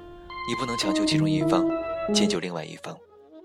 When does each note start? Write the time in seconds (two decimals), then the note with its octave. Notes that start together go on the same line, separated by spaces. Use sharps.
0.30 C6
0.83 D#4
1.12 D#3
1.41 E4
1.70 E5
2.09 G#3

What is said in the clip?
你不能强求其中一方迁就另外一方。